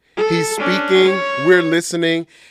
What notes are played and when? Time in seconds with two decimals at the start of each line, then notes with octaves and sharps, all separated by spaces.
0.17 A4
0.59 C#4 D4
1.05 C#5